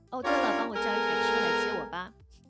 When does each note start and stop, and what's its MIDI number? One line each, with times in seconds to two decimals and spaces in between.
0.24 0.67 61
0.24 0.67 62
0.24 0.67 65
0.24 0.67 67
0.24 0.67 70
0.24 0.67 73
0.74 1.96 56
0.74 1.96 59
0.74 1.96 69
0.74 1.96 70
0.74 1.96 80
0.74 1.96 82